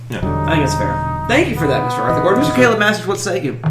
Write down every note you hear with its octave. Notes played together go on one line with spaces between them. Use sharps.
E1 E2 D3 F#3 G3 D#4
B3
E3 D#5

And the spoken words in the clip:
yeah. I think that's fair. Thank you for that, Mr. Arthur Gordon. Mr. Caleb Masters, what say you?